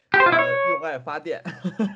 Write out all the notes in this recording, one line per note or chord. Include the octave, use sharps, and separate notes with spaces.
G4
C5
F4
E4
C#5